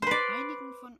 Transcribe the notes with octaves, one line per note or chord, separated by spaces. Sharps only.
B4 C5 D5